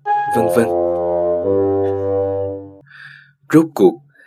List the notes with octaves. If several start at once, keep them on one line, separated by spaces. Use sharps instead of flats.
G#5
F2
G2